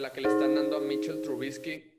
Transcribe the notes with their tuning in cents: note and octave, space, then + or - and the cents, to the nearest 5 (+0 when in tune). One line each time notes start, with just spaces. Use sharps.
D#4 +25 G#4 +0 C5 +15